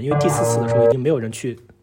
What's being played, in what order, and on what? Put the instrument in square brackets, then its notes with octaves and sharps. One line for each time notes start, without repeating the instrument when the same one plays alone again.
[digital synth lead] D3
A#2
A#2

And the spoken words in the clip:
因为第四次的时候已经没有人去